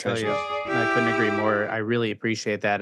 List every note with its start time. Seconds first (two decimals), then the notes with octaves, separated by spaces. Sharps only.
0.24 G#4 D5
0.67 E4 G4